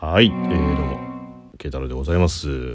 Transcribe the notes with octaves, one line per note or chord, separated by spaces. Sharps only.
B2 F#3 C4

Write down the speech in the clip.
はい、えー、どうも。慶太郎でございます、